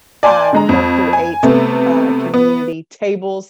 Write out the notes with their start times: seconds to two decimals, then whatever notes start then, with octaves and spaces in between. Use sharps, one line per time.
0.23 D5 G#5 A5 C6
0.53 D3 G#3 A#5
0.69 F2
1.13 G#5
1.43 C3 A3 B3
2.34 B3